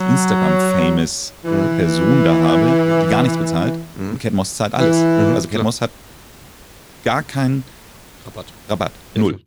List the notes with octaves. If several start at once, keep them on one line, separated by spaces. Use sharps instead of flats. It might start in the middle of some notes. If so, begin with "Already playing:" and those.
Already playing: F#3
E3
E3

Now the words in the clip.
Instagram famous Mhm. Person da habe, Mhm. die gar nichts bezahlt Mhm. und Kate Moss zahlt alles. Mhm, Also Kate klar. Moss hat gar keinen Rabatt. Rabatt, null.